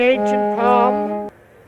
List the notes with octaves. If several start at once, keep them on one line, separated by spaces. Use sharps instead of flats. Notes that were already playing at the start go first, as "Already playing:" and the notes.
G#3
G#3